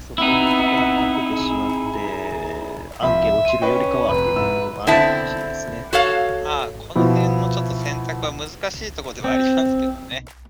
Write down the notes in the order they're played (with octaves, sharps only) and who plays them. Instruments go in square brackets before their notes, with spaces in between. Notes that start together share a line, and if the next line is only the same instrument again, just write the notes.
[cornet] B3 [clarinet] C4 [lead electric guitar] D#4 E4
[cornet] G#4
[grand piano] C2 F3 B5 [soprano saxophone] E5
[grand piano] C6 D#7
[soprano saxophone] C#4 [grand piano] B4 D#5 G5
[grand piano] F1 [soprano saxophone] B4
[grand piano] G#2 E4 E6
[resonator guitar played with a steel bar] D3 B3 C4 E4 E5 A5
F#4 A4 C#5 F5
[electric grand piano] B2 F3 E4
[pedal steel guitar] C4